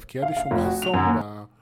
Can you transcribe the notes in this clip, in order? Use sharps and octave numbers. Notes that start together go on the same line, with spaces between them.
F5
F5
F1
F#4
F7
F#2
D#2